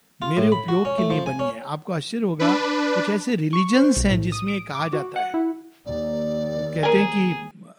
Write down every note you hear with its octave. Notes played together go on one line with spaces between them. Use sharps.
F4
A2
B5
F#4
C#4
A3
F3
G#5
C#4
D4 B4
C#6
C5
B1
A2
D#6
D7
D6
F#4
F#5
E4
D#2 D5
G#4 A#4 G#5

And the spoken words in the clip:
मेरे उपयोग के लिए बनी है। आपको आश्चर्य होगा, कुछ ऐसे रिलीजन्स हैं जिसमें ये कहा जाता है। वो कहते हैं कि,